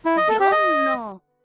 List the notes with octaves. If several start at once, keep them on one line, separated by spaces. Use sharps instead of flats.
E4
D#5
A4
G4
D#5